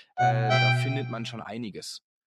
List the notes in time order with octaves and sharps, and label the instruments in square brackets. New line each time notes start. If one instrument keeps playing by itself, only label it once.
[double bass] B2 [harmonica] F#5
[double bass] B2 [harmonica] E5 G5